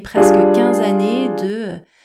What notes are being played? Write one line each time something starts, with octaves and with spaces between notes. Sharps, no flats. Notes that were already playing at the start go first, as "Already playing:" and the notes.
G3 D4 F4 G#4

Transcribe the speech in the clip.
presque 15 années de